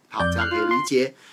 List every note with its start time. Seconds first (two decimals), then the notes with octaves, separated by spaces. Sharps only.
0.20 F2 D5 G6
0.39 F6 F#6 C7
0.52 F4
0.71 C6